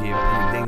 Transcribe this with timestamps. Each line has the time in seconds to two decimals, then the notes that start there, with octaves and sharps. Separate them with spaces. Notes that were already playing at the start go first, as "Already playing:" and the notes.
Already playing: G3 D4 F4
0.12 C4 C5
0.33 D4 D5